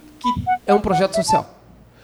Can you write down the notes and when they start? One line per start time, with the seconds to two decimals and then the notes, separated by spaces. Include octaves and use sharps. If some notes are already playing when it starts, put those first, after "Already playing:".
0.24 B5
0.47 F#5
0.68 F#5
0.91 F#5
1.14 E5
1.28 A5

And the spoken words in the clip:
que é um projeto social.